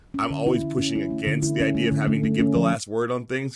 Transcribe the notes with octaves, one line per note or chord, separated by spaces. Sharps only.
C#4
D3
E4
D3
C#4
E4
A3
D3
E4
C#4
A3
D3
A3
A3
C#4
F3